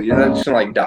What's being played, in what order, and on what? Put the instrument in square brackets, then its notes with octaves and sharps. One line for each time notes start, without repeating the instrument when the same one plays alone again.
[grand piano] C#2 C#3 A#3 D#5